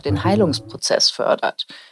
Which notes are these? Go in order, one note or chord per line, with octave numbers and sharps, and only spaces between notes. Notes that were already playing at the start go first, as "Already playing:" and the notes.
G2
A2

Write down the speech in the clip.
den Heilungsprozess fördert,